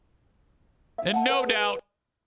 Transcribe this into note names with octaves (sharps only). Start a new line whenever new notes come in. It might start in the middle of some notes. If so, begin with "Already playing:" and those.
E4 E5
F#5 A5
B4 C#5
G#4 B4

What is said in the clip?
And no doubt,